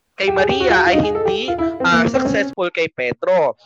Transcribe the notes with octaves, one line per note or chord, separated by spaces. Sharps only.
G4
G#4
G4
F#4
F4
F#4
F4
D#4
G#4
A4
G4
F4
E4
C4
A#3
C4
C#4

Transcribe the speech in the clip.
kay Maria ay hindi uh, successful kay Pedro.